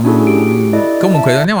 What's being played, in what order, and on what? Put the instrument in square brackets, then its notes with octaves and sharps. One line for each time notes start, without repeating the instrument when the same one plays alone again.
[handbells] C#4 D4 E4 F#4 G#4 A4
G4 D7
E4 A4 D5 D#5
E5 A5